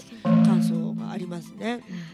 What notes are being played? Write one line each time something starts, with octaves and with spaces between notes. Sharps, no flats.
E3 F3 A3